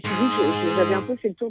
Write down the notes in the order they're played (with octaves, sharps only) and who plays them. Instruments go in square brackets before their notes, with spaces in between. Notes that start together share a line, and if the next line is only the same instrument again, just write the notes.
[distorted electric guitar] G#2 G#4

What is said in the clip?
suis dit que j'avais un peu fait le tour